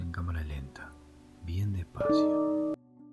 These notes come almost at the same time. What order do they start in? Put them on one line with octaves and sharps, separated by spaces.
D5 A4 D#4